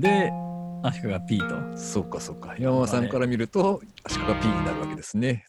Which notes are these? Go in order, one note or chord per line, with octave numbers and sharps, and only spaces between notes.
F3 G#5 A6 D#7
A#3 G#4 F6
B1 F#2 D#3 F3 G3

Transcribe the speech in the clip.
で、アシカが P と。そうかそうか。山間さんから見ると、足利 P になるわけですね。